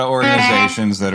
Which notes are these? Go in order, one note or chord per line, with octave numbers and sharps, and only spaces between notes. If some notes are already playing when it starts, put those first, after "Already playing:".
C#4
B3
C4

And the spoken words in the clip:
of organizations that